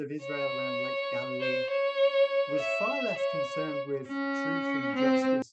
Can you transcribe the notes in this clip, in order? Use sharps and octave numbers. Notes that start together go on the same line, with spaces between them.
C#5
C5
C#5
E5
C#5
C#4
C4